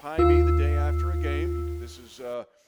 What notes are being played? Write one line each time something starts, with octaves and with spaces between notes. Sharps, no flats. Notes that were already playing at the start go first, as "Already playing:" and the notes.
D#2 F4 E6